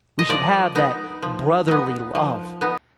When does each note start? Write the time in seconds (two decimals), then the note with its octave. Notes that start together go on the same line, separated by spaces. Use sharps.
0.19 D#5
0.29 F3 D5
0.75 B3 D#4
1.22 F3
1.68 B3 D#4
2.15 F3
2.61 B3 D#4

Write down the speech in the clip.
We should have that brotherly love.